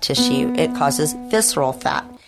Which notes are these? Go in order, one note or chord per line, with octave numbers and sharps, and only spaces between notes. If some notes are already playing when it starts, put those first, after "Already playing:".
B3